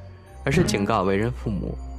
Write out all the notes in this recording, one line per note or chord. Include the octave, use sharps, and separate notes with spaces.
D#3
A#2
G#3